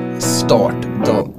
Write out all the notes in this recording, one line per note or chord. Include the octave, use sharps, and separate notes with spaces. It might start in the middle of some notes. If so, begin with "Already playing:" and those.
Already playing: B2 F#3 B3 E4
B2 F#3 B3 E4
A2 F#3 A3 D4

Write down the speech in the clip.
start då.